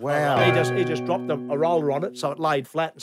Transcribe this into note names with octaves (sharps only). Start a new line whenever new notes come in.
B2 C#5 G5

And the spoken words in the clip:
Wow. He just, he just dropped a, a roller on it, so it laid flat, and